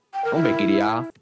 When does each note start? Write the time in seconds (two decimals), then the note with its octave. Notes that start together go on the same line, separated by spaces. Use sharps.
0.14 G5
0.25 A#4
0.35 E4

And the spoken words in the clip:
拢袂记哩啊！